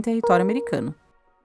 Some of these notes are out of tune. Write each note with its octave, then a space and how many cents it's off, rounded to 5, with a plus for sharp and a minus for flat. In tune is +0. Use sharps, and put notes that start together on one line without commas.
A#4 +20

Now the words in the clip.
território americano.